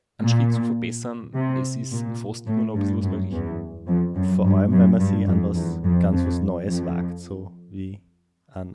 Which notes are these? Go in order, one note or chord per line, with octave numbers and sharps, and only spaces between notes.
A#2
C3
A#2
A2
G2
F#2
E2
F2
F#2
G2
F#2
G2
F2
E2
F2
F2
F2